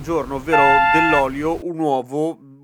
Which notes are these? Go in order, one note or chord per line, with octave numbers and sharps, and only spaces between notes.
F5 A5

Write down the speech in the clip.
giorno, ovvero dell'olio, un uovo,